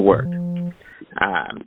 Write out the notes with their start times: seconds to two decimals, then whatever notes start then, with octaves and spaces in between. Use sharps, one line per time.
0.12 A#2
0.19 C3
0.25 F3